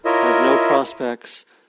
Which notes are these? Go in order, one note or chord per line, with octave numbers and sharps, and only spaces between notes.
E4 F4 A#4 C#5 D#5 E5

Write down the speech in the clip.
has no prospects,